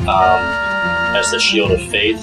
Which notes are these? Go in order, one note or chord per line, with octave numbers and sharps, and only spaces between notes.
D5 A#5 F6